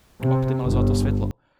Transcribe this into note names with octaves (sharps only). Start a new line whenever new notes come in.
C3
G1